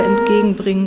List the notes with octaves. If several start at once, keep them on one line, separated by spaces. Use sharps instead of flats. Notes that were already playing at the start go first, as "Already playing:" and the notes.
Already playing: A#4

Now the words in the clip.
entgegenbringen